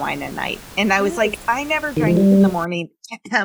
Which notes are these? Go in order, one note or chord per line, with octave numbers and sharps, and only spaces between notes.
D#3
F3
G3